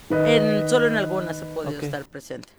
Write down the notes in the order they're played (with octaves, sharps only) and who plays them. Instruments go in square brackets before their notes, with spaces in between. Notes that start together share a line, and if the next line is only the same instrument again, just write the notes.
[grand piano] D#3 B4 D#5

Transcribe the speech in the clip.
En, solo en algunas he podido estar presente.